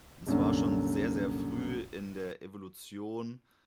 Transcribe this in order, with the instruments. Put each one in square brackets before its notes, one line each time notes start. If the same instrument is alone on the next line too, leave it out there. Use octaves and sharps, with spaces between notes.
[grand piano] C2 F#2 A#2 D3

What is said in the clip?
Und zwar schon sehr, sehr früh in der Evolution